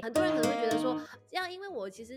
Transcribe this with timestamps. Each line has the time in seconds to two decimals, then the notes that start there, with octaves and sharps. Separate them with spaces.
0.16 D#3 D#5
0.43 A#3
0.71 D#3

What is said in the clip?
很多人可能会觉得说，这样因为我其实。